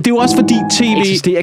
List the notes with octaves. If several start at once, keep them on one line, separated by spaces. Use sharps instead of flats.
A1 G#2 E3 F#5
G#5
A5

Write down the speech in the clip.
det er jo også fordi tv... Eksisterer